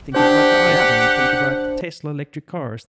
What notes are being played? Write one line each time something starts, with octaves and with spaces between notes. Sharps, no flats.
D4 G4 C5 F#5